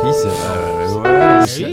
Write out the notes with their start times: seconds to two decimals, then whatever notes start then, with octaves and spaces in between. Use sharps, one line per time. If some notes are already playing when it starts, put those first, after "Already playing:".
Already playing: A4 D5
1.05 F#4
1.21 E4